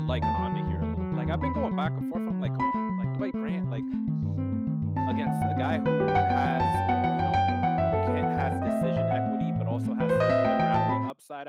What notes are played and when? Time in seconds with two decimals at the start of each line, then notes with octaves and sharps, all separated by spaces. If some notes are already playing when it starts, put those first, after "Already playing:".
Already playing: D#3
0.08 E2
0.22 A3 A5
0.38 F#3
0.52 D#3
0.67 E2
0.82 A3
0.97 F#3
1.12 D#3
1.26 E2
1.41 C4 B5
1.56 A3
1.71 F#3
1.85 C3
2.01 C4
2.15 A3
2.30 F#3
2.45 C3
2.60 C4 B5
2.74 A3
2.89 F#3
3.04 C3
3.19 C4
3.34 A3
3.49 F#3
3.64 C3
3.78 C4
3.93 A3
4.08 D#3
4.22 G2
4.38 C4
4.52 A3
4.67 D#3
4.82 G2
4.96 C4 A5
5.11 A3 A5
5.26 D#3 F#5
5.41 G2 F#5
5.56 C4
5.71 A3
5.85 D#3 B4
6.00 G2 G4
6.08 G5
6.15 F#2 F#5
6.30 B3 G5
6.44 E3 G5
6.60 F#2 A5
6.74 F#2 G5
6.89 B3 F#5
7.04 E3 F#5
7.19 F#2 G5
7.34 F#2 G5
7.48 B3 G5
7.63 E3 F#5
7.78 F#2 E5
7.92 F#2 A4
8.07 B3 B4
8.22 E3 F#5
8.37 F#2 G5
8.52 C4 G5
8.62 D#5
8.66 A3 E5
8.81 E3 C5
8.96 A2 E5
9.11 C4 F#5
9.26 A3
9.41 E3
9.56 A2
9.71 C4
9.85 A3
10.00 E3 B4
10.09 C5
10.16 A2 D#5
10.29 C4 E5
10.45 A3 G5
10.59 E3 G5
10.74 A2 A5
10.89 C4 B5